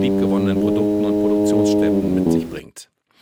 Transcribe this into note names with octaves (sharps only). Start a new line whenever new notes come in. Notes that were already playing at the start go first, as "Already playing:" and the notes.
Already playing: G2
G2
G#2
G2
G2
F#2
E2